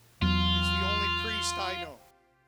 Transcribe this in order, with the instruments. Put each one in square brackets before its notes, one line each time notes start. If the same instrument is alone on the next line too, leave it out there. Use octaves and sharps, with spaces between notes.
[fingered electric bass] E2 F#3 [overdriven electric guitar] F4